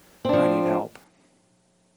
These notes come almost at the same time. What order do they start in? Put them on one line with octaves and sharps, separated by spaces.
C4 D4 F3